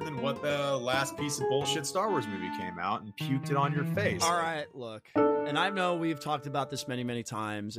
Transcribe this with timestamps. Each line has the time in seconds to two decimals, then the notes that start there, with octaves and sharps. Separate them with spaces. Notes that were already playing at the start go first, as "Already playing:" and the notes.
0.01 A#4
0.17 A#3
0.36 C5
0.50 D5
0.93 E4
1.18 D3
1.41 G#4
1.61 C#3
2.08 A3 D4 A5
3.21 D#3
3.43 D#3
3.63 D#3
3.76 E3
3.94 G#2
4.08 F2
4.20 A#4
5.16 D4 A4